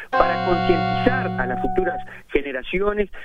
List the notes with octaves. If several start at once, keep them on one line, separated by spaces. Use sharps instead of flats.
A#1 F#3 C4 F#4 C5 F5 F#5